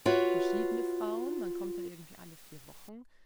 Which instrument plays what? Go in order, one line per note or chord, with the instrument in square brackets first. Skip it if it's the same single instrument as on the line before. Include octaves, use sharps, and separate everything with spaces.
[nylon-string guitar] F4 F#4 B4 C#5 E5